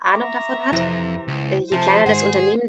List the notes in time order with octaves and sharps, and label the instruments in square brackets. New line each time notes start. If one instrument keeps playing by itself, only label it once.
[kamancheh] E5 A#5 [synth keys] C#6 D6
[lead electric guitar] F2 [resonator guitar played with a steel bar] C3 E3 [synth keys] E4 C5
[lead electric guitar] C#2
[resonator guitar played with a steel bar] C3 A3 [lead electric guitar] F3 [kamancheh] C5 [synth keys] G#5 A#5
[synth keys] G#2 D#3 G#3 [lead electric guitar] G#4 [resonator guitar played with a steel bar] F#5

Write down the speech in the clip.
Ahnung davon hat. Äh, je kleiner das Unternehmen,